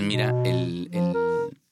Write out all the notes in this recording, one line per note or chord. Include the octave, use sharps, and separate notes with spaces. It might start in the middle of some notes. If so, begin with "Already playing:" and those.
B2
F3
A#4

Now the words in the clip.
Pues mira, el, el